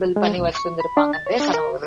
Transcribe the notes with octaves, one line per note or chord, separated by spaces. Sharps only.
G#3
C2
C#6
B5
D4
A6
C#5
D4
A#4